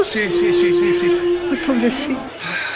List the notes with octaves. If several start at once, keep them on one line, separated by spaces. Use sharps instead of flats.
G#4
F4
E4
C4
D4
C4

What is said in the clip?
Sí, sí, sí, sí, sí. Ay, pobrecito.